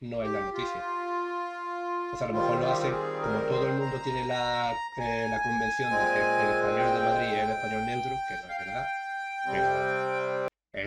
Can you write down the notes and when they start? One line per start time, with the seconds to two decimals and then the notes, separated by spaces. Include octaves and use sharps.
0.23 G4
0.53 F4
2.31 D#3 G3 C4 F4
2.61 F4
2.69 G4
2.78 F4
2.91 G#4
3.22 A#4
3.51 C5
3.80 A#5
4.99 G#5
5.90 A#2 G#3 C4
6.79 G5
8.49 F5
8.57 G5
9.46 C3 G3 C4